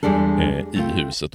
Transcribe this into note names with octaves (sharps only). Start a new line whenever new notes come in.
E2 G3 G#3 D4 A4
A3 C4 F4